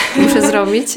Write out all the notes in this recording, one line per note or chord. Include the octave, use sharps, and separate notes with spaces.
C#4 D#4